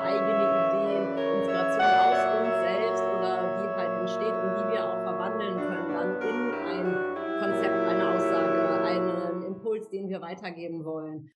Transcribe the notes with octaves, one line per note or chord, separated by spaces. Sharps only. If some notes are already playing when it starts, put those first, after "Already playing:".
Already playing: F#2 C#3 E3 C#5 E5
B4 D5
A#4 C#5
C#5 E5
A#2 F#3 D5 F#5
C#5 E5
C#5 E5
C#5 E5
A#2 F#3
G2 F#3 D4 F#4
B3 D4
F#4 A#4
E4 G4
D4 F#4
E4 G4
A#2 F#3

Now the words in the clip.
eigene Ideen, Inspiration aus uns selbst oder die halt entsteht, in die wir auch verwandeln können, dann in ein Konzept, eine Aussage, einen Impuls, den wir weitergeben wollen.